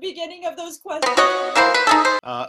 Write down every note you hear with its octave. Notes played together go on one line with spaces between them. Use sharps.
B3 C4
F#4 C#5 D#5 F#5
E3 A#3 E4 C5
B4
D#4 G#4 A4
C5